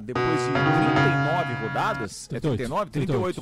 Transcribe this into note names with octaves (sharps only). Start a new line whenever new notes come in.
B2
C#3
D#3
B2
C#3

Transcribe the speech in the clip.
depois de 39 rodadas, é 38, 39, 38 38.